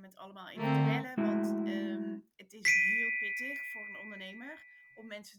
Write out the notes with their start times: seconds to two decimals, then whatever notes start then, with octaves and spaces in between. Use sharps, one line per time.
0.56 D3 A3 A#3 C4
1.17 G#3 A3 E4 F#4 E5
2.65 B6 C7 D7 D#7